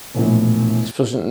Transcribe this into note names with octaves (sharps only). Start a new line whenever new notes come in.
E1 A#1 A2